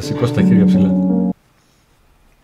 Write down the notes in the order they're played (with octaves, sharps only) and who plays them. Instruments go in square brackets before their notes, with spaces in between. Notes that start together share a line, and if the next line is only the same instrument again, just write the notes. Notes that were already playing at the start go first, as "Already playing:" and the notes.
[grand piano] D3
F#3
C#4
A#3